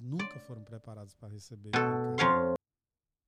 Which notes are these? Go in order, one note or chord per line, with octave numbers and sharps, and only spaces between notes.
D5
B2 A4
F2 F3 C#5 F5 C6